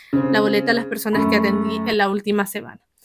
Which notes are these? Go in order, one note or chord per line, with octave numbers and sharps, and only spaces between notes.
C#3 C4
F#2 A3 B5